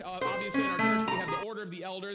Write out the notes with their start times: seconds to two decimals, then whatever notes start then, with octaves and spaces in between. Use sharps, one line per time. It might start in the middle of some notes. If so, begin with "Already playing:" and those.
0.21 C5
0.54 C#4
0.79 A3
1.08 A#5
1.28 G#4